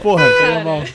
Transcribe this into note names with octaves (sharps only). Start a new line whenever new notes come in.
B4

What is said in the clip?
Porra. Cara, mal.